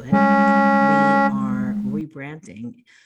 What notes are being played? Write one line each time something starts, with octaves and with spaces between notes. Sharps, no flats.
G3 G#3 C#4